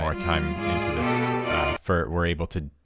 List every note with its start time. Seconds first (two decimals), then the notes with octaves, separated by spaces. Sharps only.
0.12 F#3 G3 F4
0.58 G#2 F4 G#4 D5
0.99 B2 G4 A4
1.43 D#4 F4 D5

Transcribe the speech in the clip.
more time into this uh, for we're able to